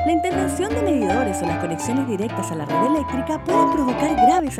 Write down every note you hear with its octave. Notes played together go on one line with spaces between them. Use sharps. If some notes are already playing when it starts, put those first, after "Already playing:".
Already playing: F5
D3 F3 G#3 C#4
F#3 A#3 D4
G#5
F#3 A#3 D4 G5
G#5
F3 A3 D4 G5
A5
F3 A3
A2 F3
A2 F3 A#3 C#4 E4
A2 E3
A2 E3 G#3 C#4 E4
D3 F3 A3 D4 G#5
G#5
G5
F#5